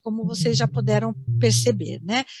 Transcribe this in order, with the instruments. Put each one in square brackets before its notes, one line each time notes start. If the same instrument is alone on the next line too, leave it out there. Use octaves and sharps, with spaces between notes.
[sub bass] F3
D#3
C3
C#3
C3
A#2